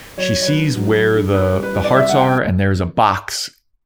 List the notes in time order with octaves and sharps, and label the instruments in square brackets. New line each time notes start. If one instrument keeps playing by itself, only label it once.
[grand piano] F#3 [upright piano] C#5
[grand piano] F#3
[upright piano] C#5
B4
[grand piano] D4
F#3
F#3
D4
[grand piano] C#4 [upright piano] B4
[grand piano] G3
[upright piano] B4
[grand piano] E4
[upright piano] D5
[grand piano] G3 [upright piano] E5
[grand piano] C#4 [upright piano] F#5
[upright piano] G5